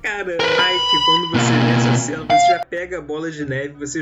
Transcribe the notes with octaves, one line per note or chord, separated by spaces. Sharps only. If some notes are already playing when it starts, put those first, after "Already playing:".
A#4 B4
B5
B2 A#3
F5